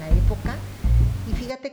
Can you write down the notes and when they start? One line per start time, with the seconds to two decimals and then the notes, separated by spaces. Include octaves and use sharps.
0.11 G1
0.27 G2
0.45 G1
0.84 A#1
1.00 F#1
1.32 A#3